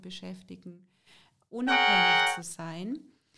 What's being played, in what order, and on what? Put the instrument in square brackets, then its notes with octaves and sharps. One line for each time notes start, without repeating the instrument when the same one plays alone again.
[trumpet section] G#4 A#4 C#5 F#5 G5 A#5